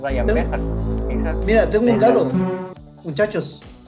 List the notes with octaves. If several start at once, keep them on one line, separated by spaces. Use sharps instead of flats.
A1
C3
F#3